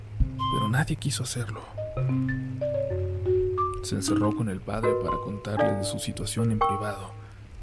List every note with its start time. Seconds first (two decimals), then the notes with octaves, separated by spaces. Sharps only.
0.20 C3
0.39 C6
1.78 D#5
1.97 C3
2.09 C4
2.29 A6
2.61 D5
2.74 C#5
2.90 F#2
3.26 F#4
3.58 D6
3.93 C#4
4.08 D#4
4.23 C6
4.83 F4 F#4 A#4 B4 D#5
5.08 C6
5.57 D4 E4 A4 D5 F5
6.39 A#4
6.61 A#4 G5 C#6 E6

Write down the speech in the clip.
pero nadie quiso hacerlo. Se encerró con el padre para contarle de su situación en privado,